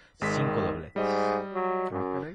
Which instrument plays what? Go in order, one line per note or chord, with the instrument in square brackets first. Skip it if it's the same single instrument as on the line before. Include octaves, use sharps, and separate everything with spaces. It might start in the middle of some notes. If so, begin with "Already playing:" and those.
[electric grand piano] G#1 G#3 B6 [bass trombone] D#3
[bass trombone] G#2 [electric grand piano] G3 D#5
[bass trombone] F#3
F#2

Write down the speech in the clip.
5 dobletes. Ah, caray.